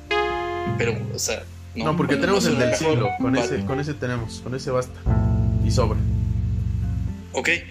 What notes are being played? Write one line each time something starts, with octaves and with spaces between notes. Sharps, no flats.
F4 G#4
A2 C3 G3
F3
C#4
G4
A#3
D#5
D#4
B2
F#5
C4
F#4
G2
G4
B1 F2 A2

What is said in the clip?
Pero, o sea, No, porque cuando tenemos no el del mejor, siglo. Con ese, con ese tenemos, con ese basta. Y sobra. Ok,